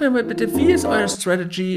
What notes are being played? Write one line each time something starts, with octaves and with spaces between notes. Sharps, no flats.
E3 F4
F2 D#4 F#4
D4 B4 D5 F5 B5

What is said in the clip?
mir mal bitte, wie ist eure Strategy